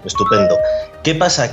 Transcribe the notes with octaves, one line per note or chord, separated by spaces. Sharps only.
C#6
E6
D#5